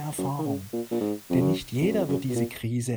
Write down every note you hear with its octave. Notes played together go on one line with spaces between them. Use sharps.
F#2
D#3
C#3
A#2
A#2
G#2
F2
F#2
F2
F#2
F2
F#2
B2
A#2